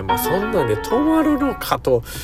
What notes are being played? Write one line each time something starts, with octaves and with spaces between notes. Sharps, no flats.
B3 A#4
F#4 A4
C#4
C#4 A#4
A4
F#4 B4
F#4
F#4
C#4